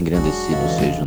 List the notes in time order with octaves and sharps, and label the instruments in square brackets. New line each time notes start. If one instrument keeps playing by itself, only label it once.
[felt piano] F#3 G#3 D4 [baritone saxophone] F#4
[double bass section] C#2 D3 E3 [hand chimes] D#5 F5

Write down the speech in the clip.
engrandecido seja o